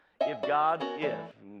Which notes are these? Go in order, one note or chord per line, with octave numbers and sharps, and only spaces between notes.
D#5 E5 F#5 G#5
F#4 D5
B3 C#4 F#4 A#4
E3 A3 E4 D5